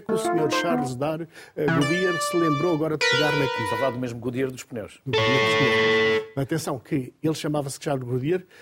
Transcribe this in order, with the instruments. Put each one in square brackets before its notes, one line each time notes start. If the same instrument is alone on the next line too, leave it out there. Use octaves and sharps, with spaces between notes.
[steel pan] A3
F4
D#4
C5
B3
[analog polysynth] E3
D5
A#4 B4
[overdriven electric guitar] A4 C#5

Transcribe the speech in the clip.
que o senhor Charles Dar uh, Goodyear se lembrou agora de pegar naquilo? Está a falar do mesmo Goodyear dos pneus. Do Goodyear Sim, dos pneus. Atenção, que ele chamava-se Charles Goodyear,